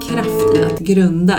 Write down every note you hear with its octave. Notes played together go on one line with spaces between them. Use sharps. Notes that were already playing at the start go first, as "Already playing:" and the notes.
Already playing: A#3 C#4
E3
A3
G#2
E3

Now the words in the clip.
kraft i att grunda